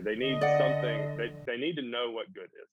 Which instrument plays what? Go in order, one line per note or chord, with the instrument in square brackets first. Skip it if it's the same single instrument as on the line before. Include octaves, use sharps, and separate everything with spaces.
[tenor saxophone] D3 [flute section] D#5
[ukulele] D5 F#5